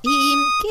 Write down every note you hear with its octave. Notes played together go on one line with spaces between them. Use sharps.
D#6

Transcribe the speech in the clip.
¿y qué